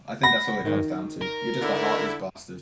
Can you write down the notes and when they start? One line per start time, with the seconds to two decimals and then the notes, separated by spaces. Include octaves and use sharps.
0.23 F#5 B5 A#6
0.66 D#3
1.21 A#4
1.62 D3 E4